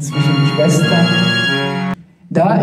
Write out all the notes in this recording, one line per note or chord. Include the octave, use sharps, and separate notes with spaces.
C#3 F#3 C#6 F6
A#2 F#3 F6 G#6
C#3 F#3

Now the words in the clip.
zwischen Schwestern, da